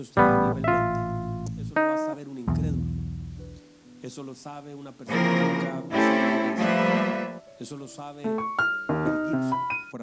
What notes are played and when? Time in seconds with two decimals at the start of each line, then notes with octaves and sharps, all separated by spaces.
0.17 A1 A#2 G3 B3
0.64 F4 E5
1.76 D#4
2.48 B1 E2
5.09 C#3 E3 F3 A#3 C4 A#4
5.93 A3 C4 C#4 E4 G4 A4
6.57 F3 G3 A3 A#3 B4 E5
8.24 A3
8.38 C#6
8.59 F6
8.89 D#2
9.06 D#4
9.33 C3
9.52 B5
9.70 D#7